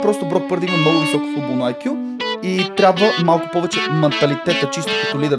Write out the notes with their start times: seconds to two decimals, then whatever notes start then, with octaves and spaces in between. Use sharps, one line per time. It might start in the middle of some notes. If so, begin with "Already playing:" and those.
Already playing: C#4
0.68 D4 C#5
1.83 B3
2.20 A3 B4
2.59 G3 G4
2.78 G4
2.96 B3 F#4
3.35 E4
3.73 A3 F#4
4.11 A3 E4
4.49 A3 C#4
4.87 G3 A3